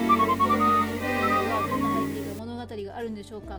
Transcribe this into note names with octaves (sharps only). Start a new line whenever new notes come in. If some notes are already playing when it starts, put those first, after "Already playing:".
Already playing: G3 A#3 C#4 E4 A4
D6
C#6
C6
A3 D4 F#4 A#4 C#6
D6
D#6
B3 D4 G4 C5 D#5
E6
D#6
C#6
D#3 G#3 C#4 D6
C6
C#6